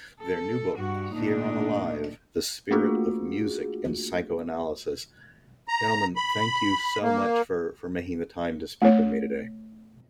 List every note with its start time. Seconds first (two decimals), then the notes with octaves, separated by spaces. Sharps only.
0.22 A4
0.78 G2 F#4
1.14 D2 A#2 D4 D#4
2.71 A3 A#3 D4 F4 F#4 G#4
5.68 A#5
6.16 B5
7.02 A#3
8.82 A3 C#5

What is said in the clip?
their new book, Here I'm Alive The Spirit of Music in Psychoanalysis. Gentlemen, thank you so much for, for making the time to speak with me today.